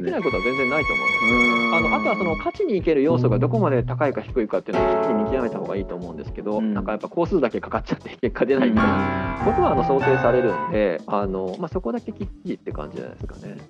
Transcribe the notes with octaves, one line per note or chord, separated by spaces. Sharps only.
C#6 C#7
B2
F#3 G#3 A3 C#4
C2 F#2 B3 D4 E4 C#6 F6
E1 A#1 F2 A#2 G5
E3 F3
B1 C3 C#4 C#5 F#5 A5
C5
B5